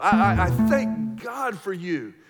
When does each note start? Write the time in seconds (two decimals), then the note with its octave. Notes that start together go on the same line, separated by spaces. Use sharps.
0.12 A3
0.24 A2
0.35 E2
0.47 B2
0.59 A3